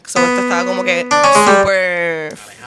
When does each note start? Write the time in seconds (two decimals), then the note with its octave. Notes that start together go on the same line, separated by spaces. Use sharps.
0.16 B3
1.11 D4
1.24 C#4
1.35 G#3
1.47 G3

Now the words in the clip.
So, esto estaba como que súper